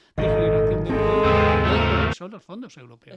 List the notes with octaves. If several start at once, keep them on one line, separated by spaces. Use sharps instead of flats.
G#1 A#2 D#3 A4 D#5
G#1 D#3 G#3 C4 A4
D#2 G#2 C#3 B3 C4
A3 C4 F4 A#4